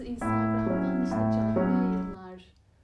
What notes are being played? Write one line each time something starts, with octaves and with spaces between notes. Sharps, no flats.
A2 E4
F#3 C#4
A2
F#3 C#4